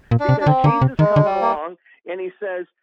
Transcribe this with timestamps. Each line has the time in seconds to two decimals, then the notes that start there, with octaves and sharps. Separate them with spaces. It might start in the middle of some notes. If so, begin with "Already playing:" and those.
0.11 A#2
0.20 D4
0.29 C3
0.41 D4
0.46 D3 C4
0.64 D3 A#3
0.82 C3
0.99 D#3 G#3
1.16 D3
1.26 G3
1.41 A#3